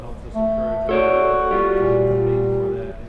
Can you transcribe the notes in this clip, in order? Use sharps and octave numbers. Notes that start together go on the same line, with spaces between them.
A3
F#4 A4 C#5 D5
G3 F4
A#2